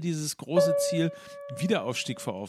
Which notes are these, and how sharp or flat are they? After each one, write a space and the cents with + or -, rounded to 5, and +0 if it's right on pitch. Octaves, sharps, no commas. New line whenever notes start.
C#5 +40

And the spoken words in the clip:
dieses große Ziel Wiederaufstieg vor